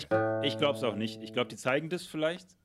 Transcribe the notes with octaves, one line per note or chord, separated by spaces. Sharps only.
A2 A3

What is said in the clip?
Ich, ich glaube es auch nicht. Ich glaube, die zeigen das vielleicht.